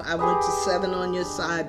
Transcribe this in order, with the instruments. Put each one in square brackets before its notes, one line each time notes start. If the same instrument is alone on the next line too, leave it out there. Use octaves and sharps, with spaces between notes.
[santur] G4 G#4 B4 D#5